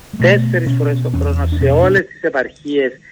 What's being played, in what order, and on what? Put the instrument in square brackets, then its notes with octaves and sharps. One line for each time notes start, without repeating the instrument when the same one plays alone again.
[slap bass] G#3
B2 A3
B2 C#4
E2 C#4
D4
B2 C#4
D4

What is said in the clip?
τέσσερις φορές το χρόνο σε όλες τις επαρχίες